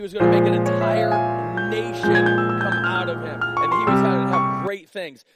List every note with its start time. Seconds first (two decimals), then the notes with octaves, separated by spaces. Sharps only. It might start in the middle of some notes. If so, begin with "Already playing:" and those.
0.20 A#2 F3 G#3 C5
0.66 C#5
0.81 E5
0.96 F5
1.12 G#5
1.57 G6
2.03 A#2 F3 G#3 G6
2.15 G#6
2.26 G6
2.38 E6
2.49 E6
2.61 G6
2.72 G6
2.84 F6
2.95 F6
3.41 F6
3.57 C#6
3.72 C6
3.87 C3 G3 E6
4.33 C#6